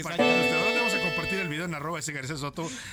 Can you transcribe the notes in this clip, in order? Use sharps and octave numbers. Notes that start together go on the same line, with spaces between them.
B3 A4 D5 E5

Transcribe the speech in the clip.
Para que usted, ahora le vamos a compartir el video en arroba ese García Soto.